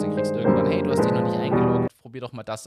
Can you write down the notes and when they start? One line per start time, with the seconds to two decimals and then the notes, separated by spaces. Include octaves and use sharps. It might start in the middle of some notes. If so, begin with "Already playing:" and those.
Already playing: G2 D#3 G#3
0.17 C5
0.44 F#2 D3 G3 A#3 C5
0.91 A#4
0.97 A#2 F3 G#3 B4
1.51 E2 B2 G3